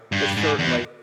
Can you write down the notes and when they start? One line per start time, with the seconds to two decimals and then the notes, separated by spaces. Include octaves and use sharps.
0.12 G2
0.37 G#2
0.59 E2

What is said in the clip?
but certainly